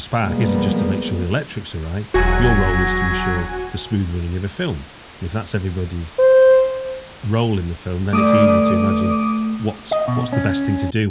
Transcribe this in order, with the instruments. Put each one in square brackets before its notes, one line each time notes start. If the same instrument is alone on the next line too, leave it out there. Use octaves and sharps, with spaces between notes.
[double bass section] B2 F3 G3 G#3 A#3 B3
[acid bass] E1 [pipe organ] F#3 G#6 A#6 [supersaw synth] F#4 G#5
[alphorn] C5
[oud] G2 D3 [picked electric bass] A3 [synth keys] D6 D#6
[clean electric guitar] D#5
B2
C#4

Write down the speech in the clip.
spark isn't just to make sure the electrics are right. Your role is to ensure the smooth running of a film. And if that's everybody's role in the film, then it's easy to imagine what's what's the best thing to do